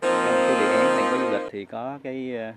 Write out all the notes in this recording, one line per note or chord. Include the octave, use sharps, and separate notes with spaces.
F3 A#3 C4 D#4